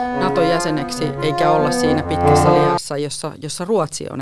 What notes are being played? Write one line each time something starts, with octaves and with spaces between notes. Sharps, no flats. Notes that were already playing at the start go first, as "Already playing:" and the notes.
Already playing: B3
C#3
F4
F3
B3
C#3
F4
F3
B3
F2
F2
D3
F3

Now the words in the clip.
NATO-jäseneksi, eikä olla siinä pitkässä liassa, jossa, jossa Ruotsi on.